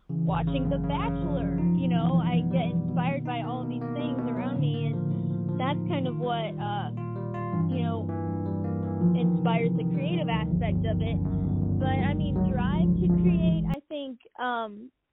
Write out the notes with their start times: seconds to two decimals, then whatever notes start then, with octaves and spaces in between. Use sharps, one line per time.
0.09 C#3 E3
0.28 G#1
0.47 C#3
0.65 F#2
0.84 C#3
1.03 C#3
1.21 F3
1.39 F#2
1.58 F3 D#4
1.76 B2
1.95 E3 B3
2.14 G3
2.33 B3
2.51 G3
2.70 B2
2.89 B2
2.98 E3
3.07 D#3 A#3
3.26 D#4
3.44 A#3
3.63 B2
3.81 A#3
4.00 B2
4.18 B2
4.37 F#3
4.56 A2 D3
4.74 A#3
4.93 F3
5.11 A2
5.30 F3
5.49 F3
5.67 D#4
5.86 A2
6.04 D#3 F4
6.23 G3
6.42 G3
6.60 A#2
6.78 A#2
6.97 F4
7.16 G3
7.34 F4
7.53 G2 E3
7.72 A#3
7.90 E3
8.09 E3
8.28 G2
8.46 G3
8.64 A#3
8.83 E3
9.01 D#3 F3
9.20 D#3
9.39 C3
9.57 C3
9.76 D#3
9.94 G3
10.13 D#3
10.32 D2
10.50 G1 F3
10.69 G1
10.87 D#3
11.06 F#2
11.25 F#2
11.43 G1
11.61 G1
11.80 D#3
11.99 F#3 G#3
12.17 C#2
12.35 F#3 G#3
12.54 B2
12.73 F3 C#4
12.92 C#2
13.10 F3 G#3
13.29 G#3
13.47 G#1 E3